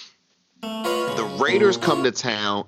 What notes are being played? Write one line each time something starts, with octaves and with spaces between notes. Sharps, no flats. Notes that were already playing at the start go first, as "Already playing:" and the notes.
A3
F4 B4 C#5 D#5 F5 F#5
C#3
A#2
E4 F4 C#5